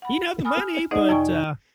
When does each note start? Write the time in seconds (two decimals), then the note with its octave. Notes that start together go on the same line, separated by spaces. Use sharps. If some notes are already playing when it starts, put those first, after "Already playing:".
0.02 F#5 B5
0.45 G#5 B5 D#6 F6
0.91 D#4 G#4 C5 D5 D#5 F#5
1.09 F2 C3 D5 G5 G#5 C#6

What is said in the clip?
You have the money, but uh,